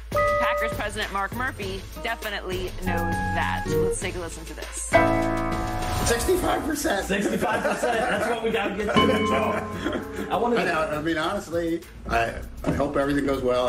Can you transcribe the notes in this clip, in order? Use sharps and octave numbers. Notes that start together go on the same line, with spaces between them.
D5 D#6 B6
D#4
F#2 B3 A4 G5 G#5
G2 D#3 F#4 A#4
A1 E5 B5 G6 B6 C#7
F#2 G#3 A3 C6 C#7 F#7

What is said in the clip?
Packers president Mark Murphy definitely knows that. Let's take a listen to this. 65%. 65%. That's what we got to get to. So, I want to. I, I, mean, honestly, I, I hope everything goes well.